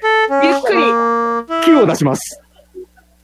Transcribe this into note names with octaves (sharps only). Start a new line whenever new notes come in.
A4
C#4
A#3
E4